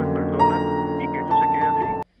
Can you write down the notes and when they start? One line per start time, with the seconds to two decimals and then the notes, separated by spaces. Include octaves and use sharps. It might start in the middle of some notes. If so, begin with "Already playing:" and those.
Already playing: F2 D3 F#3 A#3 C#4
0.39 A#5
1.31 A5
1.61 A5
1.82 A5